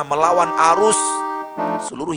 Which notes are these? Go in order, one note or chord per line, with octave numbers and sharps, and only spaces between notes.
D#4 G4
F3 A3 D4 D#4